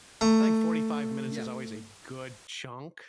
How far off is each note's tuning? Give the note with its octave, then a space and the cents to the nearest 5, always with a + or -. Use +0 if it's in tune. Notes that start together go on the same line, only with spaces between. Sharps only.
A3 +15 A#5 -10